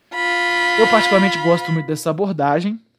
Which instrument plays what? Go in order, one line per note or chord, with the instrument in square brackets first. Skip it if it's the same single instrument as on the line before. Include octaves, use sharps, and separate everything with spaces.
[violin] F4 B5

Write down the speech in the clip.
Eu particularmente gosto muito dessa abordagem.